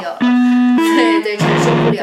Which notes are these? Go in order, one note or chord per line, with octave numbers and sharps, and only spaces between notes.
B3
E4
D#3 F3 A#3 F4 G#4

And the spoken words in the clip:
掉了。对对，承受不了。